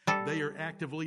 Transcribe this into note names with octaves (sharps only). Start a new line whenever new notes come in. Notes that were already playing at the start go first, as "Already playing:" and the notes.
G3 A4